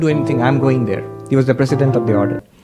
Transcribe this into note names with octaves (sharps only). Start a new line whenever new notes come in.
A2 E3 E4
A4
A#4
G4
G4
A#2 G4
F4
D4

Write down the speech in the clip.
do anything, I'm going there. He was the president of the order.